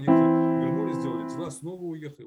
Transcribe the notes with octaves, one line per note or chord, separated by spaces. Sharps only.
E3 C4 E4